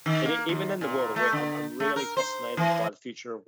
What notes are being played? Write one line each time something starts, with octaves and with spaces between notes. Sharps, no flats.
D#3
A#3
D#2
A#2
A3
D3
A3
A#4
C5
E3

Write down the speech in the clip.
And even in the world of work, I'm, I'm really fascinated by the future of